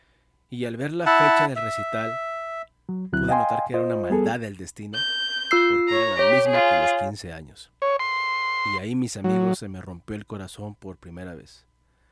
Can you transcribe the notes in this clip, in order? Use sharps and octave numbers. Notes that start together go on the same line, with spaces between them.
E4 E5 F#5 A5
E5
F#3
D2 F#3 C4 E4 F#6
D#5 F5 G5 G#5 C6
F4 C5 D#5
G3 B3 G#4 A4
G6
F4 E6 C7
C#5 A#5
G4 C#5
F4 G#4
C#5
C6
F#3